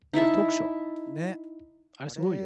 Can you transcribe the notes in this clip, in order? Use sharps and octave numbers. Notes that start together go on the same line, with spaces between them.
D#4 E4 E5 A5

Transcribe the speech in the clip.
俺トークショー。ね。あれすごいよ。